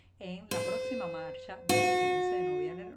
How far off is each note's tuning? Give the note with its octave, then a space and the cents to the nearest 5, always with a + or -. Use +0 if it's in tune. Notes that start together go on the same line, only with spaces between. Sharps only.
C5 -30
F#4 -35